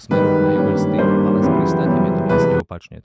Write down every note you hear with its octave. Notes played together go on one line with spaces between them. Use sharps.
G#2 D#3 G3 B4
G2 D#3 G3 A#3 C#4
G2 D#3 G3 A#3 C#4 C5
F#2 C#3 E3 G3 B3
F#2 C#3 E3 G3 B3
E2 C3 E3 G#3 B4